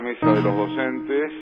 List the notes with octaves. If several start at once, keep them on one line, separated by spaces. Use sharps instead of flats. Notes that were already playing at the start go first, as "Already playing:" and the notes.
C3 F3 A#3 D#4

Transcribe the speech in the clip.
mesa de los docentes,